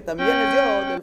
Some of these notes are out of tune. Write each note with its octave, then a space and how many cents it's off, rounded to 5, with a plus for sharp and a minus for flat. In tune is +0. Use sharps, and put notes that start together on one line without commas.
C#4 -20 G5 -5